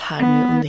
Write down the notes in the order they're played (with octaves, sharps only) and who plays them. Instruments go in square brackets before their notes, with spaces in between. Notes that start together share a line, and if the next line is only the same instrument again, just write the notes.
[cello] B3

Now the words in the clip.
här nu under